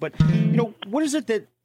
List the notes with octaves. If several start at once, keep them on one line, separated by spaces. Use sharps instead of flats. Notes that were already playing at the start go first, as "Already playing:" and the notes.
D#3 F3 G3 A3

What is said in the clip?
But, you know, what is it that